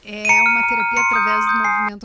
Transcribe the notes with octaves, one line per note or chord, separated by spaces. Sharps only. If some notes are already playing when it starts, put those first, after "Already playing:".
D#7
A#5 C#7
F6
A#5
F6
C6 C#7
D#6 G6
C6
D#6 G6
G#5 C7